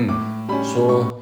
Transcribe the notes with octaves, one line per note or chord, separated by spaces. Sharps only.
A2 D6
G3 C#4 B5
A2 C#6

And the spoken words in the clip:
Mm. Så